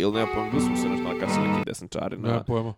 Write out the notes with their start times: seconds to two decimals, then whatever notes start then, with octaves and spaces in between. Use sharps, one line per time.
0.15 F#4 G#4
0.51 E2 B2 F#3 G4 A4
1.24 G#2 D#3 G3 A#3 D#4 A4 B4